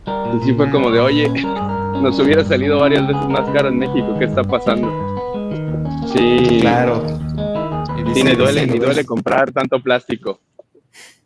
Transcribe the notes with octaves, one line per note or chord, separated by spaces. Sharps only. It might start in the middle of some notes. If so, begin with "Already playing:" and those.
G3 A#4
A#2
A#2
C#4
G3 B4
C#5
A#2 B4
A#2
C#4
G3 A#4
G2 G#4
A#4
G2
C#4
G3
G2
G2
C#4
C#3 E4
C#2 G4
B3 G#4
G#3 A#4
C#3 B4
C#2
B3
G#3
D#3
G2
B3
G#3
D#3 B4
G2
B3
G#3
D#3
D#2
C#4
A#3
G4
D#3 G#4
D#2
C#4
A#3
D#3
D#2
D#2
G#3
D#3 E4
D#2 G#4
D#2 B4
G#3 B4
E3 C#5
G#2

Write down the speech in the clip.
Y sí fue Mm. como de, oye, nos hubiera salido varias veces más caro en México, ¿qué está pasando? Sí, Claro. Y sí, dice, me duele, comprar tanto plástico.